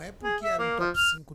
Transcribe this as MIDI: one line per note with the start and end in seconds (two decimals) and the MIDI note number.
0.23 0.36 68
0.43 0.56 76
0.58 0.75 58
0.79 0.89 53
0.95 1.10 89